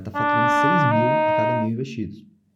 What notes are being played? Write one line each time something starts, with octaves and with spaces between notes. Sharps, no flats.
D4
D#4